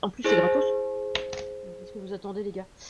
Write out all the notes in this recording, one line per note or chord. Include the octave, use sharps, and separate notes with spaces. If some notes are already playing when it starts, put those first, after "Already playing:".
E4 G#4 C5